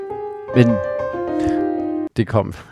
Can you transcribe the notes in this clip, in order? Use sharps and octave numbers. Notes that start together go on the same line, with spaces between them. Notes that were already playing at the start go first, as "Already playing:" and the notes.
Already playing: G4
G#4
C5
D5
C5
D5
C5
F4
D#4
F4
G4
D#4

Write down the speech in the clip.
men det kom,